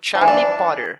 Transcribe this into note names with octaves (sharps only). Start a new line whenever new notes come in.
F3
E3
D4